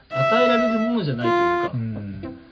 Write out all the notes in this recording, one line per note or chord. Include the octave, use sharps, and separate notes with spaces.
E5
F4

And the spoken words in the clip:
与えられるものじゃないというか、うん。